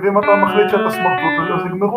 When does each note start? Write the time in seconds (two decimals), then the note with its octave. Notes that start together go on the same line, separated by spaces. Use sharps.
0.23 D4
0.47 F#3
0.70 A3
0.93 F#4
1.18 D4
1.41 F#3